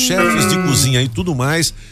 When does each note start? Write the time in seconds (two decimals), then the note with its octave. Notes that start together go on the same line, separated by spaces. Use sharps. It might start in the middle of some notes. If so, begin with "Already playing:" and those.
0.18 F3
0.28 D#3
0.37 F#3